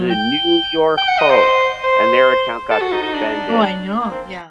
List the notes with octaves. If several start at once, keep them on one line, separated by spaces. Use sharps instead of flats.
G5
G5
F#5
D#5
C5
C5
A4
F#4
D#4
D#4
D4
A#3
C4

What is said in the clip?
the New York Post, and their account got suspended. Oh, I know. Yeah.